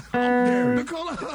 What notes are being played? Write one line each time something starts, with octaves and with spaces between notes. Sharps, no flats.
B3